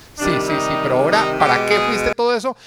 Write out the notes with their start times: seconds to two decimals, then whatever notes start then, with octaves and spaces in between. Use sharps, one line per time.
0.19 C3 D#3 G3 D4
0.49 D#4
1.10 D#4
1.39 B2 G#3 G4
1.70 G#4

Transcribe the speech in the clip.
Sí, sí, sí, pero ahora, ¿para qué fuiste todo eso?